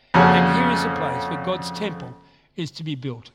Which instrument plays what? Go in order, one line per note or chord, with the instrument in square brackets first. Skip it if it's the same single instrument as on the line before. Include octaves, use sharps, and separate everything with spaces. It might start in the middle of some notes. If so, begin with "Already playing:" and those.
[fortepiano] F2 A#2 C#3 C#4 F#4 A5